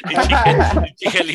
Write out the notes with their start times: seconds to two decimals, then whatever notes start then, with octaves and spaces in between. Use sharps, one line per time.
0.24 C#2
0.46 D3
0.59 E2
0.73 D#2